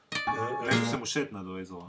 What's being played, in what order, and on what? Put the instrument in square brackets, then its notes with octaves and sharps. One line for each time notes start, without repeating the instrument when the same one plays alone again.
[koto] D5 D#5
[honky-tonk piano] G#5 C#6 A6
[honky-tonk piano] A#2 [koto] G#3 A#3 G#4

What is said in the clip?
Nešto se mu šet nadovezalo.